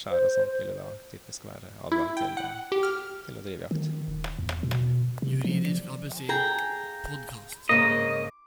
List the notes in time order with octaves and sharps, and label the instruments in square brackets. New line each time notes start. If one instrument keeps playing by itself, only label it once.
[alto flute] C5
[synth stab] E4
G5
F#5
G4
F6
[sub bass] D#3
D#1
E2
B2
C3
F3
[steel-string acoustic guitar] G#4 G5 A#5
[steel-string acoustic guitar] G#2 C#3 A#3 [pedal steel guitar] D#5